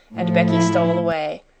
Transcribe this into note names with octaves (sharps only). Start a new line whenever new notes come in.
A2 F3 A3
E4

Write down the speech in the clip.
and Becky stole away,